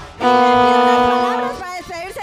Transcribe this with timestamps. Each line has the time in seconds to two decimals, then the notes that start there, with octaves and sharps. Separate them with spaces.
0.22 A#3 B3